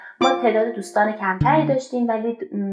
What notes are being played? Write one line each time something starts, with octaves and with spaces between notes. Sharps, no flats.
F4 D6
D3 A#3